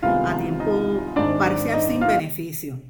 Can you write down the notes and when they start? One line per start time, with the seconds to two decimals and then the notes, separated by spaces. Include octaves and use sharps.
0.02 C2 C3 D#3 G#3 B3 F4 F5
0.60 D#4 D#5
1.16 G#2 D#3 G#3 C4 D4 D#4 D5
1.73 D#4 D#5
2.01 F4 F5